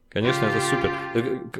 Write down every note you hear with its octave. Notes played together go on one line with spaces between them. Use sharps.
C#3 F4 G4 A4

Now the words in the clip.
Конечно, это супер. Э,